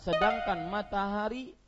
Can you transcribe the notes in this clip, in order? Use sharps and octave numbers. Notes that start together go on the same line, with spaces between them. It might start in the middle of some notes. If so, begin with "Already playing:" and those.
D#5
F#5
F5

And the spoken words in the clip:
sedangkan matahari